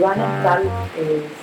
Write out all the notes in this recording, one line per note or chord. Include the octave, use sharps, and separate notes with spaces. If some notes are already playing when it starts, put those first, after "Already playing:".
G2 C#3
F#2 A#3